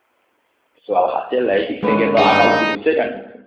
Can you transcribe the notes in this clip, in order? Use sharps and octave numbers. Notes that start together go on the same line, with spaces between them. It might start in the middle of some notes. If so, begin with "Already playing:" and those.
D#2 D3 G#3 C#4 B4
G2 D#4 G#4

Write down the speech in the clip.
Soal hasil lagi, sing kita akal bulusnya kan